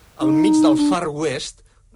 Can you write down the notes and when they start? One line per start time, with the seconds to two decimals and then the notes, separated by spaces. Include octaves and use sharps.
0.21 D#4
0.79 D4